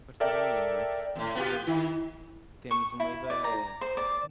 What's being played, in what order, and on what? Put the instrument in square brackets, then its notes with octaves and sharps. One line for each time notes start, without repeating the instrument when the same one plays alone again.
[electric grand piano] A4 A#4 D5 E5 G5
[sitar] E2 A2
B3 F4 G4
[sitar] D#3 [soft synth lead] E4
[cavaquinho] C#6
E4
D5
A#5
C5
D5